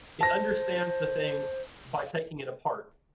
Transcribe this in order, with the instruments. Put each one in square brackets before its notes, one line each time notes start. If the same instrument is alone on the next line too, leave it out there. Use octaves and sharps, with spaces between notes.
[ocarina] C5 [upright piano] A5 A#6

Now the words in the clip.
it understands the thing by taking it apart,